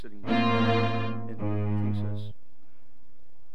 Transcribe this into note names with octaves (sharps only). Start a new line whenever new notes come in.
A2 A#3 C4 F4
G#2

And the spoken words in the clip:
sitting beside him, and the king says,